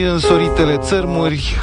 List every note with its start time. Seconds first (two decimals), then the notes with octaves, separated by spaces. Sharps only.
0.23 C3 G#4
0.98 C#3